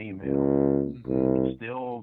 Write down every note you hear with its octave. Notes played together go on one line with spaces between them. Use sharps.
C#2
C2